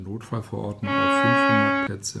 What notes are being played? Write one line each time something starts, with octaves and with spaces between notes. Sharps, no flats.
C#4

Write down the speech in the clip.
Notfallverordnung auf 500 Plätze